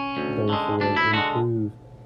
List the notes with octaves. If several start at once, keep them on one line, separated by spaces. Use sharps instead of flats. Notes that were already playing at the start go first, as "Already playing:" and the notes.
Already playing: C#4
D2
D3 G#3
D2 D4
E4
D3 G#3 F#4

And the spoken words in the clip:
therefore improve